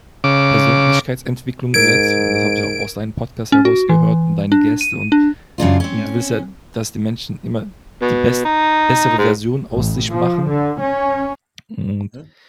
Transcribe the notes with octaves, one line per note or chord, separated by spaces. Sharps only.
C#3 D6
G#2 A#4 G#6 D7
C#4
F#4
E3
D4
D#7
D4
F#2 C#3 D4 F4
C4 C#4
B2
D#4
G#2
A1
F3
D3
C#4